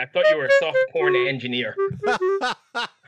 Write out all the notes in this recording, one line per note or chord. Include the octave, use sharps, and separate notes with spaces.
D#5
C#5
C5
F#4
G4
G#4
F#4
G4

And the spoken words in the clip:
I thought you were a soft porn engineer.